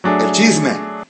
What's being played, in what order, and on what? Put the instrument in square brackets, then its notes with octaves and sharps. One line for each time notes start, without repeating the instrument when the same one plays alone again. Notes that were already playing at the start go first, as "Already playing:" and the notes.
[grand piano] F#3 A3 D4 G#4